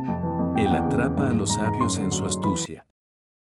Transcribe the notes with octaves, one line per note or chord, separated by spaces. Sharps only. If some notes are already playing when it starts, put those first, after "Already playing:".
Already playing: C3 A5
F2
E3
F2
E2 G5
G5
E2 F#5
C#3
E2
G#2
G#2
G#2 A#5
G#2 A#5
F#2 C6
D3
F#3
F#3
E3 B5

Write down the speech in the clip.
Él atrapa a los sabios en su astucia.